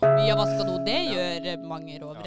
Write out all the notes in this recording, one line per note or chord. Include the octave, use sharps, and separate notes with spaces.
C#3 E5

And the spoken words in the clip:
Vi har vaska do. Det Ja. gjør mange rovere.